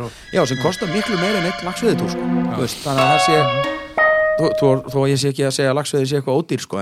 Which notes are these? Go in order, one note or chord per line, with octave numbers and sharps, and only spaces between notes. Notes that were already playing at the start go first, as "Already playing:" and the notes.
G#6 B6
D5 F5 C6 F#6 G#6 C#7
F3 B3
C#5 E5 F#5
D#4
D#5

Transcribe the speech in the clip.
og- já, sem kostar miklu meira en eitt lagsveiðitúr sko. Þannig að það sé þó, þó, þó að ég sé ekki að segja að lagsveiði sé eitthvað ódýr sko,